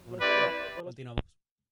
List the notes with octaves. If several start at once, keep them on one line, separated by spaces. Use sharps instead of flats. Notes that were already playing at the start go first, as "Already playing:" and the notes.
C4 E4 G4 B4 D5